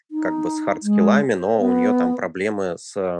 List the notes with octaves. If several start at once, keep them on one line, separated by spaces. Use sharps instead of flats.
D#4
G#3
C5
B3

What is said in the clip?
как бы с хардскиллами, но у нее там проблемы с